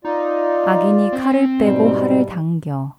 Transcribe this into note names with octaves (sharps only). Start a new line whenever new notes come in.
D#4 F4 D5
C4
G#2 B2 G3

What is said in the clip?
악인이 칼을 빼고 활을 당겨